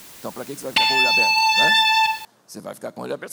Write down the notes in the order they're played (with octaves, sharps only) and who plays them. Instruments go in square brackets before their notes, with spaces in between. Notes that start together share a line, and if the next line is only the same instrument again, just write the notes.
[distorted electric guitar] A5